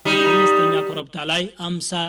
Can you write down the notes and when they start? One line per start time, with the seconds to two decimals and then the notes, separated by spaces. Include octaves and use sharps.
0.05 G3 D#4